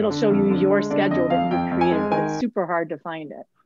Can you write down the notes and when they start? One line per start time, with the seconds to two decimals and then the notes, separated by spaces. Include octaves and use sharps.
0.10 D3
0.30 F2
0.50 D3
0.70 G#3
0.90 D3 D5
1.11 F2 D#5
1.30 F2 F5
1.51 F2 G5
1.71 F2
1.81 G#5
1.91 G#3
2.11 D#3 G#5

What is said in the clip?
it'll show you your schedule that you've created. But it's super hard to find it.